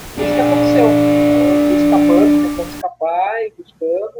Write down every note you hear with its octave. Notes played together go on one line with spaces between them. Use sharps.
D4 G#4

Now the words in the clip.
Foi isso que aconteceu. Então eu fui escapando, tentando escapar e buscando.